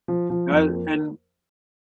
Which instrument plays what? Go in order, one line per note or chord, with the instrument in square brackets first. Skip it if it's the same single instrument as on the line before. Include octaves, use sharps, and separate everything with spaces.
[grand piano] F3
F3
F2
A#3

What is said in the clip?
ja en